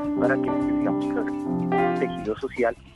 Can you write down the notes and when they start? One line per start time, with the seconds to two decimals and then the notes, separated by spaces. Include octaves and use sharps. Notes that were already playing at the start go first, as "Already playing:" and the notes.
Already playing: D4
0.16 C3 G3
0.48 D4
0.81 C3 G3
1.45 C3 F3
1.72 G4
1.78 F4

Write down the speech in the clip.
para que, digamos, tejido social